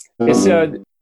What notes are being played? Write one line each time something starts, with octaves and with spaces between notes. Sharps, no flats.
A#2
B2
G2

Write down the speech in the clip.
ist ja